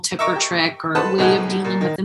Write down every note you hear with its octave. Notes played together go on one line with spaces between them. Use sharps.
E5 A#5 C#6 D6 E6
G4
A4 B4 C5 F#5 A5
B1 A2 G#3 F#4 F#5 G#5
A#2
D#3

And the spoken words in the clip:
tip or trick or way of dealing with the